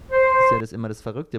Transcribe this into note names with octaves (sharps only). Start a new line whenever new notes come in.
C5